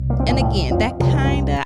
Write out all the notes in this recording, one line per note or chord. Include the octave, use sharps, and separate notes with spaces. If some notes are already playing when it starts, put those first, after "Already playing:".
Already playing: C2
A#3
C4
A#2 A#3
A2 A3
F2 F3
C2 C3 F3
D#3
F2 F3